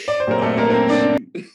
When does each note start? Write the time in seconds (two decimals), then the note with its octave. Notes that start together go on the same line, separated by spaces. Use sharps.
0.08 D5
0.20 C5
0.27 A#2 F#3 C4 A#4
0.42 A3 A4
0.58 A#3 A#4
0.70 A#4
0.73 C4 C5
0.89 D4 D5